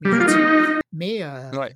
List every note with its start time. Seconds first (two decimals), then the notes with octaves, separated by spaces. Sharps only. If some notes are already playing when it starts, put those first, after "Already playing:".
0.05 G3
0.13 A#3
0.20 F4
0.28 D#4